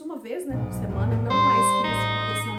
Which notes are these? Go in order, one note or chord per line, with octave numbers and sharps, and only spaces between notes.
B1 G#2
E2 A2
G3 C5
A1 D#4